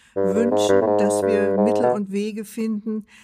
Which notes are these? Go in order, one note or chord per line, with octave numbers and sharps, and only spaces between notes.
G2
G2
G#2
G2
A2
G#2
G2
G#2
B2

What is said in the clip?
wünschen, dass wir Mittel und Wege finden,